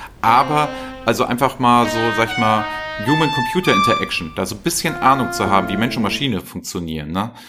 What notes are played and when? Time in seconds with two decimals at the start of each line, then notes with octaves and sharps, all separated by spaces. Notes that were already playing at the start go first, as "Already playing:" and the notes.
0.25 C4
1.82 D#4
2.28 F#5
2.57 D#4
3.07 A5
3.64 D6
4.87 F4
5.46 A2